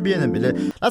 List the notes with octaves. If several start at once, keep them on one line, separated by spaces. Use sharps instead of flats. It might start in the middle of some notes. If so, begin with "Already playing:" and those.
Already playing: G2 A3
F3
C4
G2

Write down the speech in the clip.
bien aimé. Le- la